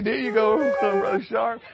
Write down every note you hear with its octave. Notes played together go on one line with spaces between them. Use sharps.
G#4
B4
C#5
G5
G4
G5